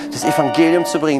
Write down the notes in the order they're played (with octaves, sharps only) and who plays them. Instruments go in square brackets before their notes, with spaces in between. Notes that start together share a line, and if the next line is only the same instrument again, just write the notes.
[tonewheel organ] D5 A#5 [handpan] F#5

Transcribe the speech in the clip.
das Evangelium zu bringen,